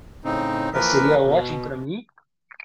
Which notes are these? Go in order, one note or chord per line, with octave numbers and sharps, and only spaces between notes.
A2 C#3 C4 D#4
E3 F3 A#3 A#4 B4
B2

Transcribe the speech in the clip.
é, seria ótimo para mim.